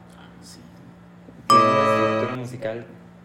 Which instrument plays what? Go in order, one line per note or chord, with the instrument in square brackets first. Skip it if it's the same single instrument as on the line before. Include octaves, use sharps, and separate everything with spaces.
[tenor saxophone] A2 [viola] E4 D#5 [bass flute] C#5 [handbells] D6